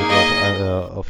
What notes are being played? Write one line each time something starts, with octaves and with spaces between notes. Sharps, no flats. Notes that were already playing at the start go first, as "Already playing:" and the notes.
Already playing: A#3 D#4 G#4
D#5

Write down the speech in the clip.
jetzt auch äh, auf